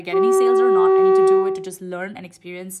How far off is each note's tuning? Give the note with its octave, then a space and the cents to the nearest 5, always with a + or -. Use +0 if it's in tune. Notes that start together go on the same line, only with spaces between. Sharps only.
G4 -45